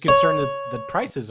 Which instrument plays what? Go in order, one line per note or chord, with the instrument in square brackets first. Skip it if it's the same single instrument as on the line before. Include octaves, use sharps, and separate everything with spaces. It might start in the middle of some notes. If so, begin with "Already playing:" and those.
[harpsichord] C#5